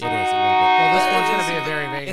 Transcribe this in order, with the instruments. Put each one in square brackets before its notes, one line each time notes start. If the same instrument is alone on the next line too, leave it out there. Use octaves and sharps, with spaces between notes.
[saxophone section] D#4 F#4